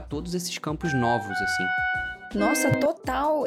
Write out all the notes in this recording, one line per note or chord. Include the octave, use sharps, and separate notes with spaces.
G5
F#5
B3 C4 D#4 C5